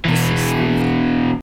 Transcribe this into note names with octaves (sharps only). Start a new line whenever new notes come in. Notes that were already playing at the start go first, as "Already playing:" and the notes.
B2 E3